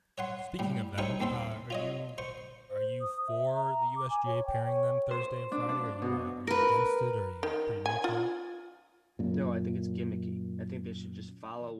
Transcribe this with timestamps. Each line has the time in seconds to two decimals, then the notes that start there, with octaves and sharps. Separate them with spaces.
0.18 C#5 F#5 C6
0.59 A2 G3
0.98 G3 D#4 A4 C5 C#5 C#6
1.20 D#2 C4 A4 C6
1.70 F4 C#5 D#5
2.18 C5 C#6
2.70 C5
3.01 D#6
3.28 E5
3.54 A#5
3.97 D6
4.10 G#5
4.26 C#5
4.46 G5
4.66 C#5
5.11 C5
5.52 D4
5.69 D4
5.85 D4
6.02 B2
6.47 A#4 B4
7.43 D#3
7.86 G#5
8.04 F4
9.19 F#2 A#2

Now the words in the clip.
Speaking of them, uh, are you are you for the USGA pairing them Thursday and Friday? Are you uh, are you against it? Or are you pretty neutral? No, I think it's gimmicky. I think they should just follow hmm.